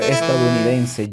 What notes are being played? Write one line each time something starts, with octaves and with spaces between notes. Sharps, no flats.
A3
E4
E3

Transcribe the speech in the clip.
estadounidense